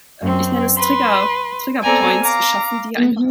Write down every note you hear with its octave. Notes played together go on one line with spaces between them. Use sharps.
F#2 C4
B4 C6
B3 C4 A4 D5 G#5 A#5
F5 A#5 D6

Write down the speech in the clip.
ähm, ich nenne es Trigger, Trigger Points schaffen, die einfach mhm.